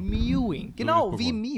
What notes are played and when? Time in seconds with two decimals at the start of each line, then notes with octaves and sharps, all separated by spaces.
0.08 D#4
0.14 A3
0.20 D4
0.26 F3
0.32 B3